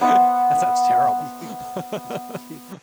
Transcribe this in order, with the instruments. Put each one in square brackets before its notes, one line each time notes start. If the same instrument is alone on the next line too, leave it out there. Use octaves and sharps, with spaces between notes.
[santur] B3 C5 E5 F#5